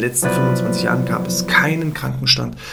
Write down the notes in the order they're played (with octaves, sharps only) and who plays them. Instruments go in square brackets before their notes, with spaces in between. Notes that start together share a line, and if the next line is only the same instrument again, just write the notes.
[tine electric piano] F3 F#3 B3 E4 B4 D5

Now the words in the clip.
letzten 25 Jahren gab es keinen Krankenstand,